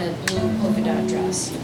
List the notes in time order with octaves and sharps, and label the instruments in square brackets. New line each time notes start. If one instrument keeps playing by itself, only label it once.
[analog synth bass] G#2 [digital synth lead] A3
[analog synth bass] G#3
F#3